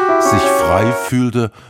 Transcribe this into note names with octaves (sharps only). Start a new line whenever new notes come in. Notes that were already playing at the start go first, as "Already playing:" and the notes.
Already playing: F#4 G4
E4
C#4 C#5
C#4
A#4